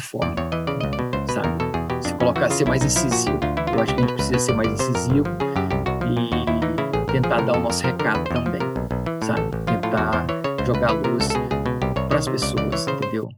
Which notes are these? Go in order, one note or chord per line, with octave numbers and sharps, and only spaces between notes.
E2 D5
E2 C#5
E3 D#5
C#3 D5
C#2 D#5
D5
B2
C#2 C5
B2 B4
E2 A#4
B2 A4
E2 G#4
B2 G4
F2 D4
F2 C#4
E3 F#4
C#3 F4
B1 E4
B1 D#4
F3 E4
A#2 F#4
D2 G4
D2 F4
E3 E4
F4
C3 G4
C#2 G4
B4
B2
B4
C#2 B4
B2 B4
G1 D5
G1 D5
C3 C5
F2 A#4
G1
F3
C#3 G#4
F#2 G4
C2 G4
C2 F#4
F3
A#2
D#2 F#4
D#2 E4
E3 D#4
C#3 E4
A1 G#4
A1 A#4
F3 G#4
A2 A#4
F2 A4
F2 A#4
F3 A#4
D3 A#4
E2 B4
C5
E2
D#5
F3
C3 A#4
B1
B1
E3
A2
A1 A4
A1
F3 F4
A2 F4
E2 F#4
E2 C5
E3 C#5
C#3 C#5
C#2 C5
C#2 B4
E3 B4
C3 A#4
C#2 A4
A4
B2 G#4
C#2 G#4
B2
C2 G4
C2 C#5
D#3 C#5
C3
C#2 D5
C#2 D5
E3 C#5
C#3 C5
C5